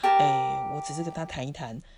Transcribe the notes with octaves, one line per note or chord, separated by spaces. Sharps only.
G4 A#4 A5